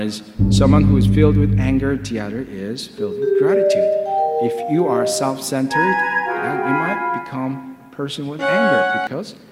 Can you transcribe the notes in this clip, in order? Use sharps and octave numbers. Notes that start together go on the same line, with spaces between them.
G#1 G2 C#4
G#4
G4
D5
D#5
G5
A#4
F5
G4
D#5
B4 G#5 A#5 G#6
F4 F#4 G#4 G5
F4 G#5 B5
C#4 F#5